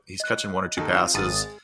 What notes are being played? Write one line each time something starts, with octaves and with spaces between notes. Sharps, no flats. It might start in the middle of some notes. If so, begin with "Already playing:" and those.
D#5 F#6
D#2 D#4 A4
C4 F4 C5
G#1 G#3 D#6 A6